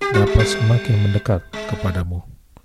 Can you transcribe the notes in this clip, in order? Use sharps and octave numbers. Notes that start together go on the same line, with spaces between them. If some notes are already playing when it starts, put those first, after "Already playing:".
G4
F4
G#3
G3
G#3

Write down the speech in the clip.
dapat semakin mendekat kepadamu.